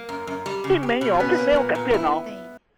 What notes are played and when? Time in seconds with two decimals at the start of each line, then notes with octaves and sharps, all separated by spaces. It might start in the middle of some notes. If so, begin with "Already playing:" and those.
Already playing: A#3
0.09 F#2
0.27 F#2
0.46 G3
0.64 C#3
0.83 G4
1.01 B2
1.19 B3 C#4 B4
1.38 A#3
1.56 A#2
1.75 A#2
1.94 E4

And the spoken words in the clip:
并没有，并没有改变哦。对。